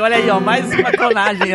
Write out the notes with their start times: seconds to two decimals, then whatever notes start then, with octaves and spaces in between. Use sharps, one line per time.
0.13 C3 F3 F#3 B3 G4